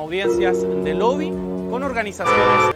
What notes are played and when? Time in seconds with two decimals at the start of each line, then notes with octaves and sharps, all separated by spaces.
0.24 F#2 F4 A#4
2.25 G#2 B2 A4 C5 D6